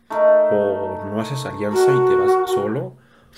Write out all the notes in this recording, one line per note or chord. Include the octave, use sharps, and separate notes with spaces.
A3 D#4 A#4
F#4 A#4 F#5